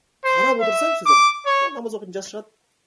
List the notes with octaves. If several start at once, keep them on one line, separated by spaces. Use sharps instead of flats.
C5
E5
D6
C#5